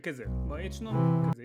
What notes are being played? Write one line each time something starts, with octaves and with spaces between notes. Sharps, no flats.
B1
C#2
C3 E3